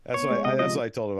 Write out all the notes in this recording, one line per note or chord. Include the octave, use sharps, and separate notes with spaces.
B3 C#5
G#3
C3 D#5
F3 D#5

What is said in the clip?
That's why I, that's what I told him.